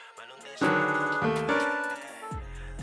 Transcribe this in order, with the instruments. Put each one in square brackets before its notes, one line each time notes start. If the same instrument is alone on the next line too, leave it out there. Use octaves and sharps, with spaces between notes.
[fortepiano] D3 D#3 F#3 [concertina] D4 G#4 B4
[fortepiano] D#2 A3
[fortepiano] C#4 D4 A#4 [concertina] B4 A5
[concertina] A4